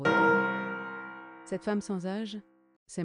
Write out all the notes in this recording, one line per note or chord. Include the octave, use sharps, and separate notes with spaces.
C2 A#4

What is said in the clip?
hauteur. Cette femme sans âge, c'est